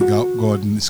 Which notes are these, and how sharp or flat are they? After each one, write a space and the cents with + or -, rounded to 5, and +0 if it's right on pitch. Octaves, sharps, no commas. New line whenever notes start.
F#4 -25